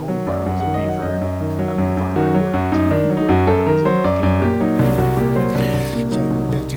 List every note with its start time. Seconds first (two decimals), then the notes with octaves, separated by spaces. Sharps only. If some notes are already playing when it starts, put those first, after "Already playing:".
Already playing: D#3
0.08 F#3
0.26 F#2 D5
0.46 F#2 F#5
0.60 F#5
0.65 D#3
0.74 D#5
0.84 F#3 F#5
1.02 F#2 D#5
1.21 F#2
1.40 D#3
1.59 F#3
1.78 F#2
1.97 F#2
2.16 D#3 F#4
2.35 F#3
2.53 F#2 F#4
2.72 F#2 D#4
2.91 D#3 D4
3.10 F#3
3.17 D#4
3.29 F#2 F#4
3.47 F#2 A4
3.66 D#3 A#4
3.85 F#3 C5
4.04 F#2 D5
4.23 F#2 D5
4.42 A#2 G4
4.60 F#3 D#4
4.79 C2 D4
4.98 C2 F#4
5.17 A#2 G4
5.36 F#3 C5
5.54 C2 D4
5.74 C2
5.93 A#2
6.12 F#3 D#4
6.31 C2
6.49 C2